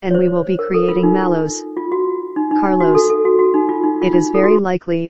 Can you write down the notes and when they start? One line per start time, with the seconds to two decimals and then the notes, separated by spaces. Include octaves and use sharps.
0.11 C#5
0.15 C5
0.59 A#4
0.74 A4
0.89 F4
1.03 D#4
1.77 F4
1.92 F#4
2.36 D#4
2.51 D#4
2.65 D#4
2.80 F#4
2.95 A4
3.10 A4
3.25 F#4
3.39 F#4
3.54 D#4
3.69 F4
3.84 D#4
4.02 F4
4.13 D#4
4.34 A4
4.43 F#4